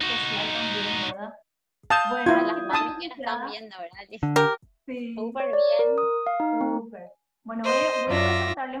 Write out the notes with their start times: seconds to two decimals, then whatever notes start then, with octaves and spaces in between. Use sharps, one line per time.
0.01 D#4 F#4
1.90 F5 A5 D#6 G6
2.26 E4 F4 G#6
2.73 A5 D#6
4.23 D3
4.36 G4 A#4
5.40 C#5
5.53 D5
5.79 A#4
5.98 D#6
6.27 F5
6.40 D#4
6.61 C4
7.65 C5 D#5
8.08 F#2 F4 D5 E5 A#6